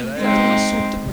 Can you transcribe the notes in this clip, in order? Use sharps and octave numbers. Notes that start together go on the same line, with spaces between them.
G#3 C4 D#4